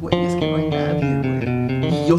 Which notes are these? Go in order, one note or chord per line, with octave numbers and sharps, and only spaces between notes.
F3
D#3
D3
C#3
C3
A#2
B2
C3
D#3
D3